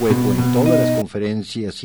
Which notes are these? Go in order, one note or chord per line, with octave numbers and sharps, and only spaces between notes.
B2
B2
D#4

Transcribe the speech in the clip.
hueco en todas las conferencias